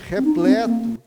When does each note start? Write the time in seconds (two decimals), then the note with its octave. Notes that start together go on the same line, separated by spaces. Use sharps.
0.17 C4
0.24 D#4
0.45 C4
0.66 A#3